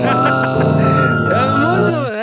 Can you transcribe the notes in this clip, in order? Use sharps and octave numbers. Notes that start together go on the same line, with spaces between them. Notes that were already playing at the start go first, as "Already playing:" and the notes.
Already playing: G#2 F3 A3 D4
E6
F6
G2 D#3 F#3 A3 C4
E6
F6
F6
E6
E6
F6
F3 G#3 F6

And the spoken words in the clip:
Ja, Ja, muss so, ja.